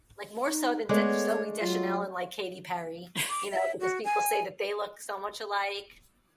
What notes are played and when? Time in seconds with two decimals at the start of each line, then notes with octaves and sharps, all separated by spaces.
0.47 D#4
0.89 G#3 A3 B3 D4 C#5
1.61 F#3 F4
3.29 D6
3.52 E5
3.81 F#4
4.05 G#5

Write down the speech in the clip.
like more so than De- Zooey Deschanel and like Katy Perry, you know, because people say that they look so much alike.